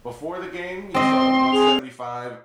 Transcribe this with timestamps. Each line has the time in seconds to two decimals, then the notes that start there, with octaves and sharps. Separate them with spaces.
0.94 C4 D#5 C6
1.52 G#4 F7